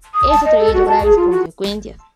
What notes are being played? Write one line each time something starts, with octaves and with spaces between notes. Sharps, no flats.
D#6
A5
D#5
A4
F#4
A5
G#4
F4
F#4